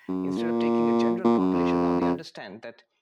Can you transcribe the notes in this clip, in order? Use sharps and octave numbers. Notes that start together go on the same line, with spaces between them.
F#2
A#2
A#2
F#2
F2
F2